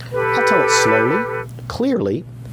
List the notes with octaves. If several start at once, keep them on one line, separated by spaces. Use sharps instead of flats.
G4 A4 B4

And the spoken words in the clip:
I'll tell it slowly, clearly,